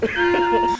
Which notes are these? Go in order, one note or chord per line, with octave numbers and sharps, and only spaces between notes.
F4 A#5